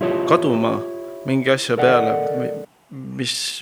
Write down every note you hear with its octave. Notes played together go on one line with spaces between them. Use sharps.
E4 F4 G4 C#5 D#5 A5
A4 A#4 D5 D#5 F#5